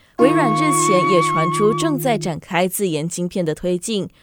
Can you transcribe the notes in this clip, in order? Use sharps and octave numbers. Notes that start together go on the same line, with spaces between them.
D#3 F4 C#6